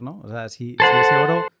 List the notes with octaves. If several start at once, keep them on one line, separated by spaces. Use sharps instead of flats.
A4 C5 F#5